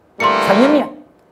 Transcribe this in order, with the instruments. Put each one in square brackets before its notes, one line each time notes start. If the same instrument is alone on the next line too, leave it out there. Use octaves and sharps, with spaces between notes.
[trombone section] D2 E3 G3 [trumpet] A3 [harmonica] A#3 [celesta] C6 C#7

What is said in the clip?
产业面、